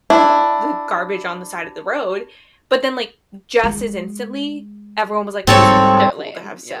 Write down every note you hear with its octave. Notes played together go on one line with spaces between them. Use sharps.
D4 E4
G#3
G#2 G3 C4 A4 C#5